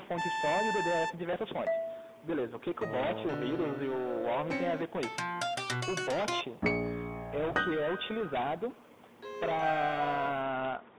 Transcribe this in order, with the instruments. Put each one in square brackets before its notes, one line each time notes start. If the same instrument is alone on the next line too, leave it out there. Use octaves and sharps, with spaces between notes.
[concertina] A5
[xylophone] E5
[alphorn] A2 [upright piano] D#5
[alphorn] B2 [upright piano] D3
[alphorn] C5
[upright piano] C4 C#4 C#7
[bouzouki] A4
F3
F5
G4
B2
F#4
F#4
A#4
F4
[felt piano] A#1 G#4 C#7
D#6 F#6 G6 A#6
[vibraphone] G#4 [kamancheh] C5
[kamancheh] D#5 E5 [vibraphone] F#5 [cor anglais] G5
[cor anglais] B4